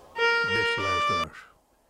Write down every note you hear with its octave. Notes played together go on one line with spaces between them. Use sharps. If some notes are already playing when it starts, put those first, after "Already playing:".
A#4
A#4
D5